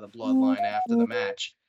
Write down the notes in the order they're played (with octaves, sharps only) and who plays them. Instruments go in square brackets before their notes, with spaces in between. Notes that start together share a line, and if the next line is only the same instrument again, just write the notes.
[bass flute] C4
F5
F#5
A#3
B4